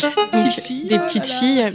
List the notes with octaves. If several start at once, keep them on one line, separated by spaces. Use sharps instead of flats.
D4
G#4
F4
F4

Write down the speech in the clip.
des donc, petites filles. Des oh filles.